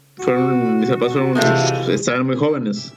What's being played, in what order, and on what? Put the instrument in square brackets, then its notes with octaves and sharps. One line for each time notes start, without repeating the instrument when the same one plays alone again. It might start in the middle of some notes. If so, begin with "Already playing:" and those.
[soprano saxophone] F#4
[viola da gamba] C3 E3 [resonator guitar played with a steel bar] G#3 A3 F4